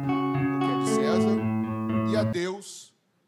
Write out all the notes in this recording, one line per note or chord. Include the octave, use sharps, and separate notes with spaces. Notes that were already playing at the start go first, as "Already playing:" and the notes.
Already playing: C#3
F#4
C#3
F#4
A3
A2
A2
A2
A2
A2